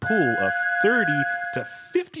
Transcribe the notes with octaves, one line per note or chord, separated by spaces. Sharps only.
F5 F#6 G#6